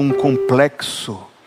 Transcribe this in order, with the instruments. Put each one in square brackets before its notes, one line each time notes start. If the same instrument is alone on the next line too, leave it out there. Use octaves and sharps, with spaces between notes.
[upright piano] G4